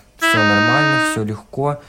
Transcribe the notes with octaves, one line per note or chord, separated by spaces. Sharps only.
E4
D#4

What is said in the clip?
все нормально, все легко.